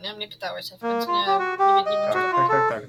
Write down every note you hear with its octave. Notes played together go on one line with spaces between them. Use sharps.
A#3
F4
G4
F#4
G4
D#5
F#4
F4
A4